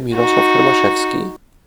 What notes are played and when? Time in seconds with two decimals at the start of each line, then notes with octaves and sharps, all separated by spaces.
0.15 D#4 F#4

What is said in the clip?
Mirosław Hermaszewski?